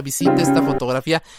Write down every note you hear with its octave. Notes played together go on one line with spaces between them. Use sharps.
C#4
C#3 G3 C4 D#4 F4
C#4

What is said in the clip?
visita, esta fotografía,